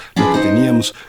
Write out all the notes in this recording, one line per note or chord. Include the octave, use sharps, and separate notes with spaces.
C#4 D4 E4 F4 G#4 B4
D#4 C5 D#5